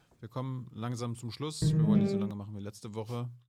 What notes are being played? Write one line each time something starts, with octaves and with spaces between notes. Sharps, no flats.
D#3
D#3
G#3
G3